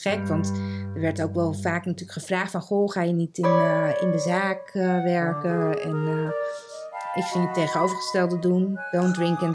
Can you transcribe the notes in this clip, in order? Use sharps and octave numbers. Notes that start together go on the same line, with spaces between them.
G2 G3
C#5 D5 B5
F#5
D3
G#4
A#4
D5
D#5
F5 G5 A5 B5
F#4 D#5 B5
D#5
C#5 G#5 F#6
G#5 D6 D#6